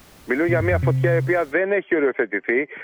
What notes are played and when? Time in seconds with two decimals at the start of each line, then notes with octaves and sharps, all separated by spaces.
0.49 B2
0.60 G2
0.71 F2
0.83 C3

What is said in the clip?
Μιλούν για μια φωτιά η οποία δεν έχει οριοθετηθεί.